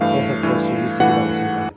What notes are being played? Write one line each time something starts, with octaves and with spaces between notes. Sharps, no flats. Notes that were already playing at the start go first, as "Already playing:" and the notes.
Already playing: G2 E3 A3 F5
G2 E3 A3
G2 E3 A3 F#5